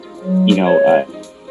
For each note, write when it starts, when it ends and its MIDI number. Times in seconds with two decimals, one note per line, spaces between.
0.24 0.55 54
0.67 0.96 73